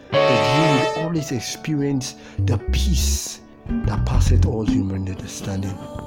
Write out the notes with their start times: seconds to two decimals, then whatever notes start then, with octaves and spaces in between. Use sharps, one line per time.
0.14 D3 F#4 A4 C#5 D#5
2.38 G2
2.68 C2
3.01 C#2
3.69 A#3
3.84 G#2
3.97 B1
4.14 F1
4.26 F1
4.44 D#4
4.68 C4